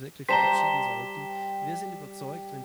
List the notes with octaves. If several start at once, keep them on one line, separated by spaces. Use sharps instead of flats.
G3 C5 A5 A#5 B6 E7 G7